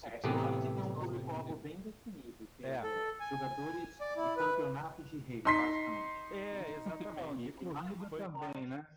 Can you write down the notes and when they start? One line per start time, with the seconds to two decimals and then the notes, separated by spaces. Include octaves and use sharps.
0.24 A2 C3 E3 B3 G4 G#4
2.83 A4
3.20 G#5
4.01 D5
4.17 E4
4.37 B4
5.45 D#4 C6 B6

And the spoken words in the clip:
É, Você- eu acho que tem um público-alvo bem definido, que É. é. jogadores de campeonato de Halo, basicamente. É, exatamente. E corrida Foi- também, né?